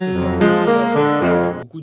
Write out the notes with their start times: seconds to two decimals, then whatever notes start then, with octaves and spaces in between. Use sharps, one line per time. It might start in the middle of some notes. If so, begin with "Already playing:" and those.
Already playing: F#3
0.13 F2
0.40 F3 G#3
0.67 A#3
0.95 D3
1.21 F2